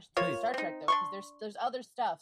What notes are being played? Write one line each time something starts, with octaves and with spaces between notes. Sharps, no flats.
A#3 F4 C#5
C4 D#4
D4 C6 C#6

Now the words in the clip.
to the. Star Trek though, because there's there's other stuff.